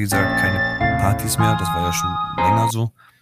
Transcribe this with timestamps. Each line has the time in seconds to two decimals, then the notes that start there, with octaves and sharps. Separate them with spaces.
0.12 A#1 C#4 G5 A6
0.81 D#1 A2 C3 F5
1.38 E3 G#5 C6 D#6 F6
2.38 F2 C5 G#5 A#5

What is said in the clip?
gesagt, keine Partys mehr, das war ja schon länger so,